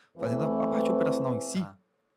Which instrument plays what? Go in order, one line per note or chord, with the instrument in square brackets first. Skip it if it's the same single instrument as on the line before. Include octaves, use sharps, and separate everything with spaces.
[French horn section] E2 E3 A3 C4 B4